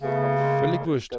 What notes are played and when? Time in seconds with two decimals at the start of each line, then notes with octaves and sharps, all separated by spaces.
0.02 C#3 A3 B3
0.36 G#3 A#3